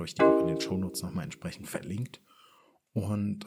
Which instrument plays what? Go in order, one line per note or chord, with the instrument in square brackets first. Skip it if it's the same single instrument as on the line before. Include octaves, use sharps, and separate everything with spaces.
[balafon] C#4 E4 G4 A#4 D#5 C6